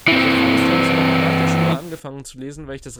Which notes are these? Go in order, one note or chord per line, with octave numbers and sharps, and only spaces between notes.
E3 C4